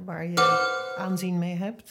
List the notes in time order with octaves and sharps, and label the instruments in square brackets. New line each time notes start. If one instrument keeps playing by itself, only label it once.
[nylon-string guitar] B4 C5 [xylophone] F#5 D6 F6